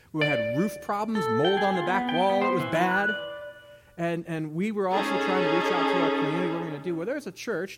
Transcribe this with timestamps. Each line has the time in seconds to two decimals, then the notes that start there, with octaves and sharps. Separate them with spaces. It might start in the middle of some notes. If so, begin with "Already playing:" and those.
0.21 D5
1.15 A4
1.45 G5
1.57 G#4
1.75 F4
1.86 B3
2.09 G5
2.30 B3
2.42 C5
2.60 E3
2.75 B4
2.91 F#6
3.09 D5
4.91 C#4 D#4 G#4 A4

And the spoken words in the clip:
We had roof problems, mold on the back wall. It was bad. And, and we were also trying to reach out to our community. What we're going to do? Well, there's a church